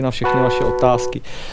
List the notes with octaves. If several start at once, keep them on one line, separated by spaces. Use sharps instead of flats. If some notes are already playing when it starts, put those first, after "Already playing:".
F#4 B4 A5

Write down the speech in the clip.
na všechny vaše otázky.